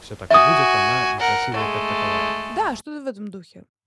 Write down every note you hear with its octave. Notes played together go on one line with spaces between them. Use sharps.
F#4 E5 G#5 D#6
A#4 F#5
G#3 A3